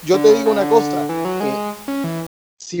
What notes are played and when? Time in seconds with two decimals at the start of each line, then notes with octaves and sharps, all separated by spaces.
0.14 D3
0.29 C#3
0.46 C#3
0.61 D3
1.09 E3
1.25 F#3
1.40 G#3
1.88 C#4
2.04 E3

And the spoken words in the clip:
yo te digo una cosa, eh, si